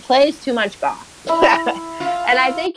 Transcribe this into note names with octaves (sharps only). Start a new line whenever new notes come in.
E4
F4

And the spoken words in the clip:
plays too much golf and i think